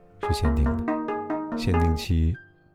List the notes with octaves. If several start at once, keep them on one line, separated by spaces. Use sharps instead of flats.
G#4
A#3
A#3
D#4
G#4
D#4
A#3
G#4